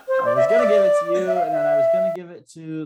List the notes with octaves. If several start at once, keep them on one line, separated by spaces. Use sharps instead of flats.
C5
D5
E5
E5
D5
E5
F5
E5